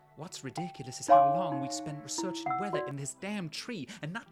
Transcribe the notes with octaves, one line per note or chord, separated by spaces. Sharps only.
G5
D#4 C#5 F5 G#5 C6 D6
D#4
E4
F#5 E6
F#4 D5